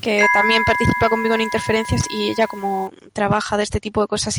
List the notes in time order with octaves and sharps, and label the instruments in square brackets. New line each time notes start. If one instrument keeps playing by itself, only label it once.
[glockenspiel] B5 G#6 C7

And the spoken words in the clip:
que también participa conmigo en interferencias y ella como trabaja de este tipo de cosas